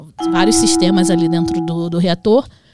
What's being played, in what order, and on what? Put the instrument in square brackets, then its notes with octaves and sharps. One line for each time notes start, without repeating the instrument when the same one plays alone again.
[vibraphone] E4 F#5 G#5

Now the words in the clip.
vários sistemas ali dentro do, do reator.